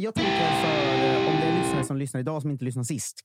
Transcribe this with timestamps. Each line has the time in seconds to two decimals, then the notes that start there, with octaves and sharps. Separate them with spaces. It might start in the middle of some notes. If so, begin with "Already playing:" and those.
0.17 E4 G4